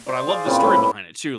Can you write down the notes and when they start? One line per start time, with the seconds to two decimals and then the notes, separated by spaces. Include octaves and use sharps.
0.06 C5 D5
0.27 G#4 D5 F5
0.45 A#2 C#3 E3 C4
0.62 A2 G3 B4
0.76 E4